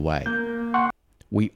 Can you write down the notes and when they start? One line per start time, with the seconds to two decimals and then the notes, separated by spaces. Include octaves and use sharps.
0.26 A#3 G6
0.74 F#5 C6 C#6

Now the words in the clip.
way. We